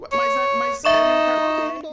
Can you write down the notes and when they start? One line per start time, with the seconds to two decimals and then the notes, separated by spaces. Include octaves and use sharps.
0.12 C#5
0.85 D#4 E5 C#6 E7